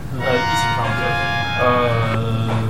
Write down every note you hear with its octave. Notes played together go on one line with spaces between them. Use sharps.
A#3 F4 F#5 A#5
F5 G#5
C4 D#4 F#4